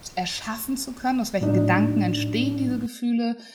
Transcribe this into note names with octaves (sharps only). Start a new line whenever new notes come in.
A2 F#3 D4 D#4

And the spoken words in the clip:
erschaffen zu können, aus welchen Gedanken entstehen diese Gefühle.